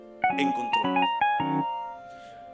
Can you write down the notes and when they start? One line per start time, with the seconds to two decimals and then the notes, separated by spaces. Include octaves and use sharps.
0.24 F#5
0.30 F#3 C#4 G#5
0.73 A#5
0.84 F#3 C#4 B5
0.96 G#5
1.02 A#5
1.21 G#5
1.40 D#3 F#3 C#4 A#5